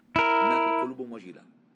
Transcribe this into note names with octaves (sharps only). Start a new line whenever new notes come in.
E4 A#4